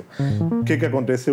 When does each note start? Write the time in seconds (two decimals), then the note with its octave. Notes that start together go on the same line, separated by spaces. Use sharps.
0.19 C#3
0.30 G#2
0.41 E3
0.51 A#3
0.62 A#2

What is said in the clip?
O que, que acontece?